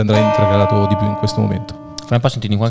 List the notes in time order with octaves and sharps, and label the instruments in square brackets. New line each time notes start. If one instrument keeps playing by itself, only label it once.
[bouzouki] D4 D#4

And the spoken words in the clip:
andrà integrato di più in questo momento. Fai un po' sentire qua sì.